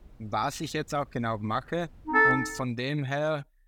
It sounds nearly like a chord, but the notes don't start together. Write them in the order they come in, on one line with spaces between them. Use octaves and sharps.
D#4 C4 A4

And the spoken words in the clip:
was ich jetzt auch genau mache. Und von dem her